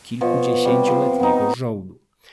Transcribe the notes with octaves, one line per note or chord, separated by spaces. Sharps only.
B2 F3 C#5
C3 G3
F3 C5
B3 D#4